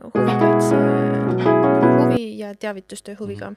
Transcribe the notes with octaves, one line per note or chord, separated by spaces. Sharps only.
B2 G#3 G#4
F#4
E4 G#4
B2 G#3 C#4 F#4
B2 F#3
E4 G#4
C#4 F#4
B2 F#3 B3 E4